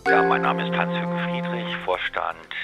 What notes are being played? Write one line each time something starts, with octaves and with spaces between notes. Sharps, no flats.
F3 C#4 G4 A#4 F#5 F#6 G#6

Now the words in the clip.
Ja, mein Name ist Hans-Jürgen Friedrich, Vorstand